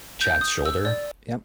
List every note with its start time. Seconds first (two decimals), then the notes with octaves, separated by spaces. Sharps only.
0.21 G6
0.41 D#6
0.66 E6
0.85 D5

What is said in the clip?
Chad's shoulder, Yep.